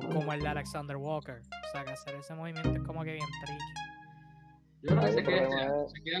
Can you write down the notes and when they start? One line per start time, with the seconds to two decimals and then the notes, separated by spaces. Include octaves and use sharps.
0.01 F5
0.11 G5
0.21 G#5
0.30 A#5
0.40 C#2 C#3 G3 C6
1.52 F5
1.63 D#5
1.75 C#5
1.87 D#5
2.08 C#5
2.56 F5
2.64 C2 C3 D#3 D#5
3.20 C6
3.33 A#5
3.46 G#5
3.60 A#5
3.76 G#5
4.88 G1 G2 D#3 G#3 C5
5.01 G#4
5.07 A#4
5.25 A#4
5.44 C5